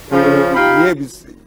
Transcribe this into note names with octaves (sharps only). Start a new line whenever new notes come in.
C#3 F3
D#4 F4 G4 F5 G5 B5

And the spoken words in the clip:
e, niye biz